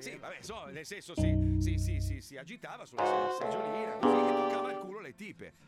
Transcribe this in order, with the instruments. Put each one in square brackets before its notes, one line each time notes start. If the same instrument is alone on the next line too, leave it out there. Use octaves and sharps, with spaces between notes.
[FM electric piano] B1 F#2 D#4
[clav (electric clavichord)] C#2 G#2 [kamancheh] F#4 C5
[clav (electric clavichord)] C#2 [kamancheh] A3
[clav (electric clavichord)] A#2 [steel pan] B3 D4 G#4 [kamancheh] G4 D5